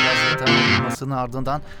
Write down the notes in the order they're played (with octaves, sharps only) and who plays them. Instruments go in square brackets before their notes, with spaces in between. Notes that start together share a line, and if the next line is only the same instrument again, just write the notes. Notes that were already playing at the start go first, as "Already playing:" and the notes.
Already playing: [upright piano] C3 [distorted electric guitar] D#3
[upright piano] A#2 [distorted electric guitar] D3
[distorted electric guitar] D3
G2